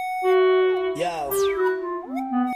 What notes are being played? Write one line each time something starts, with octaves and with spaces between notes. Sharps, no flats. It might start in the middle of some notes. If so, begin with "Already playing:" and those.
F#4
G4
F#4
F4
C4
B3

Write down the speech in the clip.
Yo.